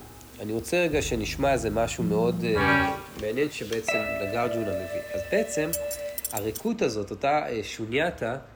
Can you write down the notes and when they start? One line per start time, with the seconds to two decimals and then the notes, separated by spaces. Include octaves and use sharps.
0.91 G#1 D#2
1.98 F3 G3
2.55 E2 C#3 G3 C#4
3.88 D5 E5